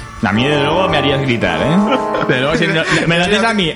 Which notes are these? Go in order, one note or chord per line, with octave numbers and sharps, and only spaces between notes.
A2 G3 G#3 D4 G4
D#3 G#3 A3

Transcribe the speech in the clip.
A mí, desde luego, me harías gritar, ¿eh? Desde luego, si no- me lo haces a mí.